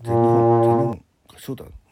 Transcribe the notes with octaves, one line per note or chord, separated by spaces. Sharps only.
A#2